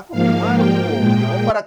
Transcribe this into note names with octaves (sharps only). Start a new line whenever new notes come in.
G#2 F3 A#3 F5
G5
A#2 G#3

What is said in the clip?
a continuar, Hugo, llegó para